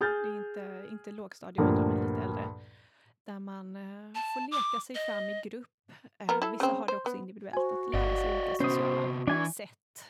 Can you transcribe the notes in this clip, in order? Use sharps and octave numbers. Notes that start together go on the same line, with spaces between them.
G#4 F6 G6 A6
D2 G2 A#2 F3 A#3
A5
D6
D#5
A#3 B3 A#4
E4 A4
C#3 C4
C5
B3
F#4 C5 G#5
G1 D5 D#5 F#5
C3 B3 C#4 C5 D#6
E3 D4 G#5 C#6